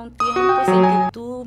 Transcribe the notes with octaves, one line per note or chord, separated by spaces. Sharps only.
D#6
F#4
G5
F#3
G#5